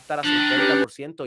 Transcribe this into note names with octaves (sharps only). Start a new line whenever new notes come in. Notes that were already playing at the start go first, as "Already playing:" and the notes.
F3 D4
D#3
C#4 G4 B4